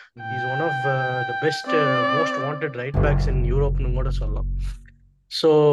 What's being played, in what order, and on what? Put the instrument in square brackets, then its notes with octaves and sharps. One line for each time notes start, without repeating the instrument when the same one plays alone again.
[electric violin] G5
C4 D5
[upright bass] F#1 A#2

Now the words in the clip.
is one of the best most wanted right backs in யூரோப்னு கூட சொல்லலாம். ஸோ